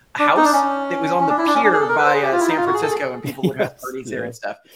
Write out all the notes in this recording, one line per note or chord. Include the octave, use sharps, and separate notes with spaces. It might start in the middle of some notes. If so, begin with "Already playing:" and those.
D4
D#4
D4
C#4
C#4
D4
E4
D4
C#4
D4
G#4
A4
A#4
B4
C5
G#4
G4
F4
E4
D#4
F4
F#4
G#4
A4
G#4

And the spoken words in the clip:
a house that was on the pier by uh, San Francisco, and people would have Yes, parties there and stuff.